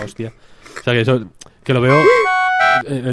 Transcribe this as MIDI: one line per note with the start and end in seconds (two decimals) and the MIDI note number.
1.89 2.20 72
1.89 2.47 85
2.25 2.79 78
2.60 2.77 76
2.60 2.77 79